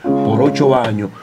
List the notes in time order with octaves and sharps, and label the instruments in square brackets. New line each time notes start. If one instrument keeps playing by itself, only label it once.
[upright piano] C#3 G#3 C#4 F4